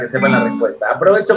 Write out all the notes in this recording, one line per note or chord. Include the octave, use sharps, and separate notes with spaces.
G3
A#3
A3
C#4